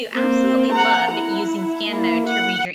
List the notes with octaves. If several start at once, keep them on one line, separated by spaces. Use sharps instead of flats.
A#3 C4
F#5 A#5
E4
A#3 E4
F#5